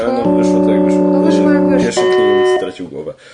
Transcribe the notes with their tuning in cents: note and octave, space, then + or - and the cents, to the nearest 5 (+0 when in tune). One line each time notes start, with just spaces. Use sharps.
F#3 +0 D4 +0
F#4 +0 D#5 -35 B5 +40